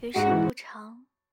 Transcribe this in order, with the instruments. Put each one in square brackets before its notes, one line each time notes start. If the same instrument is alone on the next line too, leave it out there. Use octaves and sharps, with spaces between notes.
[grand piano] G#2 [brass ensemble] F#4
[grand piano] E3